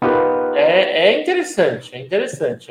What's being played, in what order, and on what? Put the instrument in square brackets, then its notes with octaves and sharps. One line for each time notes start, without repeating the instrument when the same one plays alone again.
[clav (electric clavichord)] B3 D#4 F4 G4 A#4 B4